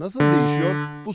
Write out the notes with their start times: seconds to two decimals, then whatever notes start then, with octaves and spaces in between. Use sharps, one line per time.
0.20 D3